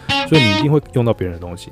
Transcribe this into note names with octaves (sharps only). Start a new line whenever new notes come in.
C#4
D#4